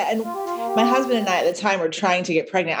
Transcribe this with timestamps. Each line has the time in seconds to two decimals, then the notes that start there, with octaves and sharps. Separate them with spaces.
0.24 F4
0.35 G4
0.45 F4
0.56 A#3
0.67 G4